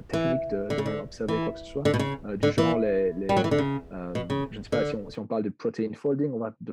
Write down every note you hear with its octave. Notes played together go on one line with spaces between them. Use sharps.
E3
D3
C#3
D3
E3
D3
B2
C#3
D3
E3
G3
F#3
E3
D3
C#3
B2
C#3
D3